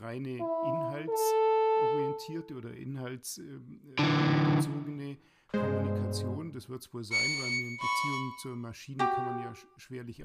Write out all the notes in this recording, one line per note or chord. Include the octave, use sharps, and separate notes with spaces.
E4
A4
D3 E3
G2 B2 G#3 C5
C#7
B5 C#6
F#4 G4